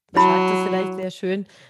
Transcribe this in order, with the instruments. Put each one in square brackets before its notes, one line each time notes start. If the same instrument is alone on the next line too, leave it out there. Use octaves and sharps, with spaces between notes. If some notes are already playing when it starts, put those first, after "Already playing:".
[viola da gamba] F#3 [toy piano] E4 B5